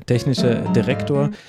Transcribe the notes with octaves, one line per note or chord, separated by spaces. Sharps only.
B3 F4 C#5
D#3 F#3 G3 A3 C4
B2 F#3 G#3 D4 F#5 A#5
G#2 G3 A4 D#5 F5
G#3